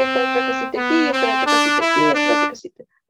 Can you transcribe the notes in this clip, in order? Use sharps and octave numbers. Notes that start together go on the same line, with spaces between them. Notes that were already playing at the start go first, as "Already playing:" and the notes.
Already playing: C4
B3
C4
D4
E4
D4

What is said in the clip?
esta otra cosita aquí, esta otra cosita aquí, esta otra cosita,